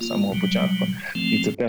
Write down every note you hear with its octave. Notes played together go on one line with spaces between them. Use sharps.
A#3 F4
B2 F#3 G3
F3 A3 C4